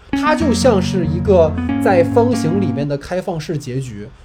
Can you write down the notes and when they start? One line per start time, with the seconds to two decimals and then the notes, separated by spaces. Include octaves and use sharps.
0.13 C#4
0.27 B3
0.40 F2 F#3 A#3
0.62 C#3
0.83 C#3
1.05 F2
1.26 F2
1.48 F2
1.58 B3
1.69 G#2 A#3 C#4
1.90 G#2
2.11 G#2
2.33 G#2 A#3 C#4
2.54 G#2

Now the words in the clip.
它就像是一个在方形里面的开放式结局。